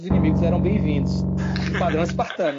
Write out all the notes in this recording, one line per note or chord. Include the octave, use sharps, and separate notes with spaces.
C#2 F#2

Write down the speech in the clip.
os inimigos eram bem-vindos. Padrão espartano,